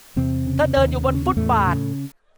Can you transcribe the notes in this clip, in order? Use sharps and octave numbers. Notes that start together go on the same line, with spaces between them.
E2 C3 C4
C#3
D#2
C#3
C#4
C4
E2 A2 A3
C#3